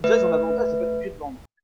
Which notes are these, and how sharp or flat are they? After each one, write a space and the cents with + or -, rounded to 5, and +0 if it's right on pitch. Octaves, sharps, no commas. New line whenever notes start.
A3 +0 B4 +0 E5 +0